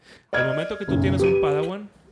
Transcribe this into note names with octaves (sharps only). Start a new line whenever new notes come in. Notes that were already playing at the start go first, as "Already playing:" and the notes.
D5 D#5 F6 G#6
F#1 B1
G4 B4 D#7